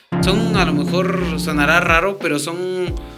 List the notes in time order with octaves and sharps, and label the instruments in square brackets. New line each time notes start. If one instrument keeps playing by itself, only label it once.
[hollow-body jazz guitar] F2 C#3 F3 C4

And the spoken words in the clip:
son a lo mejor sonará raro, pero son